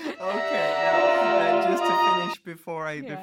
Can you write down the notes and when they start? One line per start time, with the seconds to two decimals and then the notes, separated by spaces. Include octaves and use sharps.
0.21 G4 D5 E5 F#5 A#5
0.91 F4 F5
1.80 D#5 A#5